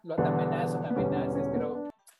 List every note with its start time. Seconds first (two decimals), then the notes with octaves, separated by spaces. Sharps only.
0.18 E1 E2 D3 G3 D4
0.90 B3
0.96 E1 E2 D3 G3 C#4
1.15 C#4
1.35 C#4
1.56 B3
1.75 D4